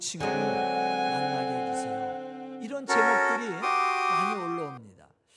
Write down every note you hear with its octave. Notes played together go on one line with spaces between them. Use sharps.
D3 F#3 G#3 C4 F#5 G#5
C#4 F#4 A4 A#4
F#4 G4 C6 D6 D#6